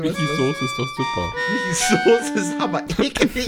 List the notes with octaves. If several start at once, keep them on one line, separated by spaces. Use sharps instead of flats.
C#5 D6
D6
A#5 D6
B4 A#6
F#5 G6
D4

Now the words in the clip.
weißt du Michis was? Soße ist doch super. Michis Soße ist aber eklig.